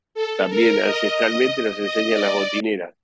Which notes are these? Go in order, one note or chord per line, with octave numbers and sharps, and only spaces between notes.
A4
A#4
D#5
D#5
D5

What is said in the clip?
también ancestralmente nos enseñan las botineras.